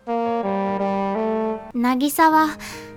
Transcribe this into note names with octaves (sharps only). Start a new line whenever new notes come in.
A#3
G3
G3
A3